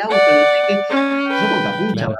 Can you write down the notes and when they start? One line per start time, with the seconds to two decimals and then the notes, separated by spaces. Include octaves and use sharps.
0.10 D5 F#5
0.90 C#4
1.28 B4 G5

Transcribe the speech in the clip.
auto, no sé qué. Yo con capucha, Claro.